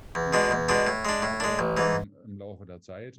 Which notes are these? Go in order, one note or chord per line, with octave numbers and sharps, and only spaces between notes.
E2
B2 G#3 D4
E2
B2 G#3 D4
A2
G#3 D4
A2
G#3 D4
A1
G#2 E3